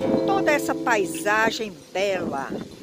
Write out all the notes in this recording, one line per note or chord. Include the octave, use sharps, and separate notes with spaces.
F2 D#3 E4